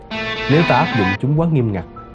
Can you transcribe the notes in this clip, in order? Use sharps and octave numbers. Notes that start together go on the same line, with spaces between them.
A3
A3
C4
B3
B3
C4
B3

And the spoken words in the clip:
Nếu ta áp dụng chúng quá nghiêm ngặt